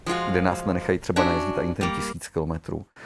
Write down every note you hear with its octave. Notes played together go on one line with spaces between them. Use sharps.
F3 G#3 F4 F#4
C#4 D4 F#4 E5
G3 A#3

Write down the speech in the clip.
kde nás nenechají třeba najezdit ani ten tisíc kilometrů.